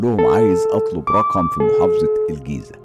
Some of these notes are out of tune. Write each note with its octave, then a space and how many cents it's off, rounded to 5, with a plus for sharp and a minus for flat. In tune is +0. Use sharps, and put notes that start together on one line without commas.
A4 +5
D6 -15
A4 -40